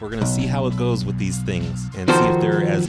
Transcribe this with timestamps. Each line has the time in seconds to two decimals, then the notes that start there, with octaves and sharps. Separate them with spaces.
0.21 B1
2.08 D#3 F3 F#4 A4 C5